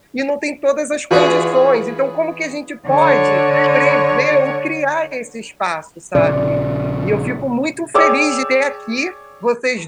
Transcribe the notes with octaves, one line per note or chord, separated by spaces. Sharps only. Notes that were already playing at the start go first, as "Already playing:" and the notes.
E3 F4 F#4 G#4 B4 D5
D3 C#5
A#1 C#3 D5
G#4 C#5 D5 G5 D6 E6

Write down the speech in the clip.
e não tem todas as condições. Então, como que a gente pode prever ou criar esse espaço, sabe? E eu fico muito feliz de ter aqui vocês